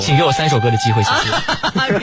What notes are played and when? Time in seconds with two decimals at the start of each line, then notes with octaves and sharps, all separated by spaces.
0.08 G5
0.90 A5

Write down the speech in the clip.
请给我三首歌的机会，谢谢。